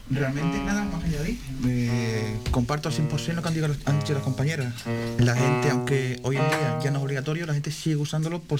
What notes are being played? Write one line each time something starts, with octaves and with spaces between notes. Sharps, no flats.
C#3
B2
A#2
G#2
A#2
B2
D#3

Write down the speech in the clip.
Realmente nada más añadir. Eh, comparto al 100% lo que han, han dicho las compañeras. La gente, aunque hoy en día ya no es obligatorio, la gente sigue usándolo por